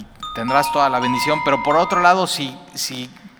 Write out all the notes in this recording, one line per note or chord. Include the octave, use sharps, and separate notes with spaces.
D#6
A#5
D#7
B5
C7
D#6
D7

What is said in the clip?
tendrás toda la bendición, pero por otro lado, si, si